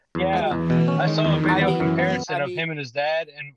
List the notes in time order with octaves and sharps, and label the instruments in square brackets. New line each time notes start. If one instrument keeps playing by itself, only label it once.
[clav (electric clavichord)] E2
G#3
[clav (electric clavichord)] E2 [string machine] E3
[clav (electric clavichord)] B2
[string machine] D#3 [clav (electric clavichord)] C#4
[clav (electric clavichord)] G#3
E2
E2
[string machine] E3 [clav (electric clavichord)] B3
[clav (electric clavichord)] F#2
B3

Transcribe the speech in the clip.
Yeah. I mean, he. I saw a video I mean, comparison he- of mean, him and his dad, and